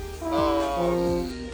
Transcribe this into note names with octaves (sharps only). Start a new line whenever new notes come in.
E4
F3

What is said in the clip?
um,